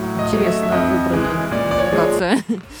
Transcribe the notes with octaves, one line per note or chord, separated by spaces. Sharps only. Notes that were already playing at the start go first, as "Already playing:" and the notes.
Already playing: A2
D#5
F#3 A3
E5
E5
F2 D#5
C#3 E3 G#3
A#2 D5
D5
C#5
F3 G#3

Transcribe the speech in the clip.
а, Интересно выбрана локация.